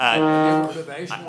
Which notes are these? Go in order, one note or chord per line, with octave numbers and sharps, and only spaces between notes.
D#3